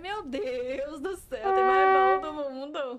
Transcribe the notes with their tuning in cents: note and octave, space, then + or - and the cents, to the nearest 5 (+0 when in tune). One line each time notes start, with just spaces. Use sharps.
G4 -45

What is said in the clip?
meu Deus do céu, tem mais bom do mundo.